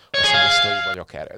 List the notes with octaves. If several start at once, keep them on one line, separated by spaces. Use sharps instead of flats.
C#5
G#4
F5